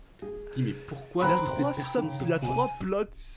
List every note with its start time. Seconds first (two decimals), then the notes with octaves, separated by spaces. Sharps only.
0.22 G#4
1.21 F4 A#4 C5 G5 A#5 B5 F#6
2.02 C#3
2.43 G#5